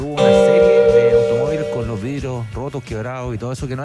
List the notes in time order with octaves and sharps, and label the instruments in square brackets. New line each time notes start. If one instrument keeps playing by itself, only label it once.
[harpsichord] G3 C5 B5 [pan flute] A#4